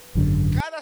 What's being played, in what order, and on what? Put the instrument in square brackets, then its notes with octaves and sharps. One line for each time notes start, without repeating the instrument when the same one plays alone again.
[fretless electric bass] G#1 F#2 D3